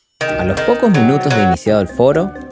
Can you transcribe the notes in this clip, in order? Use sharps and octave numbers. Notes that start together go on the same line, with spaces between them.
D#3
D#3
F#3
F#3